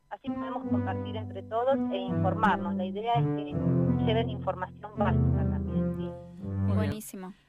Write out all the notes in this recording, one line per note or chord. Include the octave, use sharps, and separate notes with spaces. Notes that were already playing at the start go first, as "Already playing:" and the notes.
C4
G2 B3
B3
G2 E3
G3
D3
F2 C3 E3
B3
E2 C3 A3
G3
F3
G2